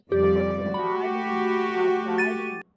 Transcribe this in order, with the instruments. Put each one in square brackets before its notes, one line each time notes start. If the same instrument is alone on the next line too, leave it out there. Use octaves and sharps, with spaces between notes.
[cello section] F2 G3 D5 [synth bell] G4
[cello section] A3 F#4 G4 [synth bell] B5
[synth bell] A6 D#7